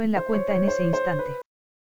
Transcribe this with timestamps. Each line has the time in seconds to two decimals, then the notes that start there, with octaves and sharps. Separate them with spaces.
0.16 C5
0.34 C#5
0.50 C#5
0.68 C5
0.93 C5
1.19 B4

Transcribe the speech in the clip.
en la cuenta en ese instante.